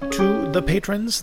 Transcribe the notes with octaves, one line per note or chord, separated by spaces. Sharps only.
C#4
G#4
G4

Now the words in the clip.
to the patrons,